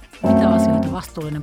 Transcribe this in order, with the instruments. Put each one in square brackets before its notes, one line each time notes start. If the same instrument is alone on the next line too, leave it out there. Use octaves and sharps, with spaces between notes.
[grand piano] F#2 F#3 C4 [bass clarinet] A3